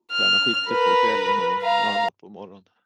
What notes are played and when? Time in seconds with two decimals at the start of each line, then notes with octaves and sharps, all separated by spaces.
0.12 F6
0.69 A#4 B4
1.62 F5 A#5